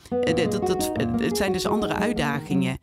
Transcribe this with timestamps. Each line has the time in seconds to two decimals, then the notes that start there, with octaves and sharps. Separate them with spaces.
0.11 B3
0.28 A#2
0.45 G#3
0.62 F#4
0.79 D#4
0.96 A#2
1.14 A#3
1.31 G#4
1.47 F#4
1.64 G#3
1.81 D#4
1.99 G#3
2.16 A#3
2.33 D#3
2.50 F#3